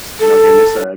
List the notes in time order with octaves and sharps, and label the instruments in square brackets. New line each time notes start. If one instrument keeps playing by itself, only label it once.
[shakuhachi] A4